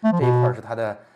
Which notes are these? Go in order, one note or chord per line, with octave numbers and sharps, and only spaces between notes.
A3
F3
B2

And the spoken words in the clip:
这一块是它的。